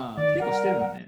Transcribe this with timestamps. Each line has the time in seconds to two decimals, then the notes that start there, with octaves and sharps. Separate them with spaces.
0.17 D#3 D5
0.40 G3 A#4 F#5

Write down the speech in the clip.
ああ、結構してるもんね。